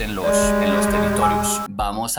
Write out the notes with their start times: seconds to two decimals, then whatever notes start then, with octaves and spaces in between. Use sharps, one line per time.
0.24 G3 G#3 D5
1.21 G#5 D6 E6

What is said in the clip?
en los, en los territorios. Vamos